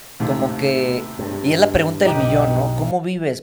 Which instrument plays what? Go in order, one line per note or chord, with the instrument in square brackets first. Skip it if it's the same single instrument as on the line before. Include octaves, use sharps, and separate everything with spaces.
[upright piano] D#2 A2 C3
[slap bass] G2
[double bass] B1 [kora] D#4 G4 F#5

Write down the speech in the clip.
como que, y es la pregunta del millón, ¿no? ¿Cómo vives?